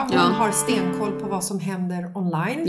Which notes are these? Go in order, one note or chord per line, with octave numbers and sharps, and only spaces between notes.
D3 D4 A5 D#6
F#3 C4 A4